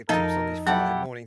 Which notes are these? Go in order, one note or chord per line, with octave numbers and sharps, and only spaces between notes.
F2 F3 D#4 A4 A#4
F#3 E4 G4 A4 F#5